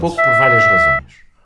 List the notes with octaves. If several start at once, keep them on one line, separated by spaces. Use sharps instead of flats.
E5